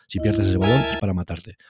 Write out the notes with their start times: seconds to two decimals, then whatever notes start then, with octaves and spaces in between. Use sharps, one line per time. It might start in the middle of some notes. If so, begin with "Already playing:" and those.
0.18 D2 E4 D#5
0.62 A#4 E5 G#5 A5 F6